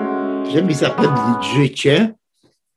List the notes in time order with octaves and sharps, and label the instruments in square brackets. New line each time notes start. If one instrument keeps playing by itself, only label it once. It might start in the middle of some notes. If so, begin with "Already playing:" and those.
Already playing: [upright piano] G#3 C#4 F#4 [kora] A3
[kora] C#4
B3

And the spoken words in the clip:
Żeby zapewnić życie,